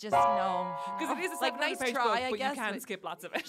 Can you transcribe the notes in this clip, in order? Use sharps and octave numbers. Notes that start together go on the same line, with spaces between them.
C#5 F5 G#5 A#5 B5 D6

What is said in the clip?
Just no. because no. it is a like nice try, book, I but guess. you can but- skip lots of it.